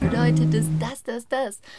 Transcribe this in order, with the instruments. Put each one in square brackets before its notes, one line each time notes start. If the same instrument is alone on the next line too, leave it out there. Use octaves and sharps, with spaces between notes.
[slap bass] D#3 E3 F#3 C4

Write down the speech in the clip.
bedeutet es das, das, das.